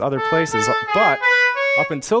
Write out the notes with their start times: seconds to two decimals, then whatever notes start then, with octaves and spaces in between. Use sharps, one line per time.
0.17 A4
0.52 A4
0.87 G#4
1.22 B4
1.56 C#5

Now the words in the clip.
other places, but up until